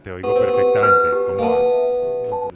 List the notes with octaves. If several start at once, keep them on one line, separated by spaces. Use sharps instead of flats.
B3 G4
C4
B3
G4
B4
G4
A#3
B3 A5
E5
G4
A5